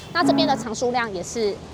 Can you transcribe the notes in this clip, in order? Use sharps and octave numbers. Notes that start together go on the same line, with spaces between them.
D2 C#3 E3 A3 C#4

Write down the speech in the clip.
那这边的藏书量也是